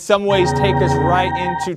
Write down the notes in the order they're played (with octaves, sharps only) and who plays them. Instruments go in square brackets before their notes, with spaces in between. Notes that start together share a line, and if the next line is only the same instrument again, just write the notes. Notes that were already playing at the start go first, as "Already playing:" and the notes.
[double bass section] E2 C#3 [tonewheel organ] G5 A#5